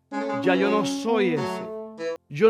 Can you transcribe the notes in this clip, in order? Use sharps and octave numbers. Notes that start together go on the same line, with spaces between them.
G#3 C#4
A3
G#3
F#3 C#4
E3
F#3
B3
F#3 A3
E3